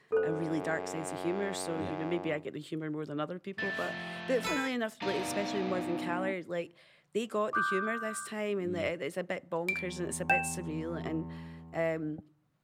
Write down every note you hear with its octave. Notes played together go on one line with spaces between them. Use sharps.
F#2 A4 C5
F2 A3 A6
A4 B4
B3 D#4 B4 D5 F5 A#5
D6 D#6 F#6 G6
E2 D7
G5 E7